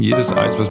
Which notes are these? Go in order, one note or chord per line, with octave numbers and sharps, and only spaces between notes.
F#3 D#5
F#2
D5
A3